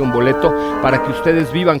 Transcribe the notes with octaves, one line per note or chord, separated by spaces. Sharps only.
D3 D4 D5 F#5
A4 G5
G#3 B3 G#4
G3 D#4 A#4
G3